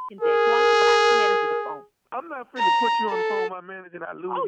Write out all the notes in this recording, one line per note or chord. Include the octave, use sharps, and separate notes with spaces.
G#4 A#4
A#5
A4